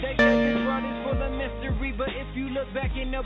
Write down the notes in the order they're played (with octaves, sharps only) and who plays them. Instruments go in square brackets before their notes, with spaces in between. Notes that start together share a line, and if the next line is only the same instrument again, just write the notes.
[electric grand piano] A#3 D5 A6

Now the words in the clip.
They said this world is full of mystery, but if you look back in the